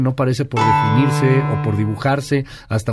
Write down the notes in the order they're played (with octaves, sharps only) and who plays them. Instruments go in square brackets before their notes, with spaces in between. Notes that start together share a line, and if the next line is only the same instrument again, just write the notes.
[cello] D3 [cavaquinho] A4 B4 B5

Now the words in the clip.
no parece por definirse o por dibujarse, hasta